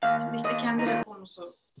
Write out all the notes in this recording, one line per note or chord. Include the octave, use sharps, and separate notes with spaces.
D#2 F5
D#2 D#5
D#4
D#3 F4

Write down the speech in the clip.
Şimdi işte kendi repomuzu